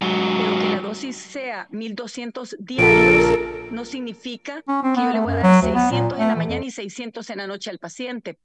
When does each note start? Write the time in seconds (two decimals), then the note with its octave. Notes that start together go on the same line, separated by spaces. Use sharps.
0.01 G#2 F#3
2.79 A#1 C#3 F4 A4 A#4 D7
4.68 C#4
4.83 C4
4.96 B3
5.13 A3
5.26 F#2
5.43 F#3
5.62 D2
5.75 B3
5.91 A#2
6.19 A3
6.36 E3
6.49 F2